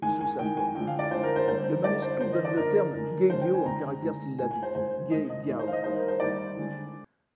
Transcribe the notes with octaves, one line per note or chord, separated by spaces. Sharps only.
D#3 G#3 G#5
G#5
D#3 G#3 G5
G#5
D3 F3 G#3 G5
F5
D5
D3 F3 G#3 C5
A#4
C5
D3 G3 A#3 C5
D3 G3 A#3 D5
C5
D3 F3 A#3 C5
D#5
D5
D3 F3 A#3 A#4
D3 G#3 A#4
D3 G#3 C5
G5
G#5
D3 G#3 A#5
D3 G#3
A#2 G#3 G#5
G#5
C5
A#2 G#3 C5
D#3 G#3 D#5
D#5
D#3 G#3
C5
F5
D#5
D#3 G3 A#3 C5
A#4
C5
D#3 G3 A#3 D5
D3 G#3